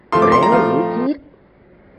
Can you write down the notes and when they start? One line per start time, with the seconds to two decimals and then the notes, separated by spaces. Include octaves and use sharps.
0.12 F3 A3 C4 F4 A4 C6
0.22 D6
0.32 C6
0.43 A#5
0.52 F3 A3 C4 F4 A4 F5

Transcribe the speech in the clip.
เร็วหนูจี๊ด